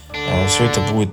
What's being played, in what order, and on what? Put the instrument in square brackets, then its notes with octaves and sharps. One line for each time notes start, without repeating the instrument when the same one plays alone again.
[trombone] D3 [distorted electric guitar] D4